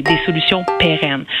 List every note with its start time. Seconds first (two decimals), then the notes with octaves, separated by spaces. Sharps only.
0.06 E4 G4 F#5 A5 A#6
0.25 F5
0.68 G4 A5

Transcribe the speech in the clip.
des solutions pérennes.